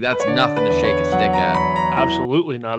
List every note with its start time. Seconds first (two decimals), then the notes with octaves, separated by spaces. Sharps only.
0.12 B4
0.20 C#5
0.27 D3 D5
0.56 B4
0.69 E2
0.83 C#5
1.12 F#3 F#5
1.33 A#5
1.54 E2 B5
1.76 A#5
1.97 E3 A#5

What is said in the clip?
That's nothing to shake a stick at. Absolutely not.